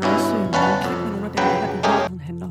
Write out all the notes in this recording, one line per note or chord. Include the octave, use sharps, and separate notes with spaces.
G2 B2 C#4 E4
G1 C#4 B4 F#5 A5
F2
A#1 C#3 F#3 B4 G5
G#3 A3 C#4 G4 G#4 A#4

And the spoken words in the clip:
har også øh, nogle klip med nogle af dem, det her det i virkeligheden handler